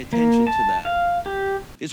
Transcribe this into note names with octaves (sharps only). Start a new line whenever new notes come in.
A#3
A5
F5
G4